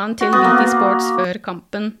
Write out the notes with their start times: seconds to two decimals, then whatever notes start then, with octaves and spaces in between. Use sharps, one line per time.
0.21 F#4
0.33 B3
0.44 A#3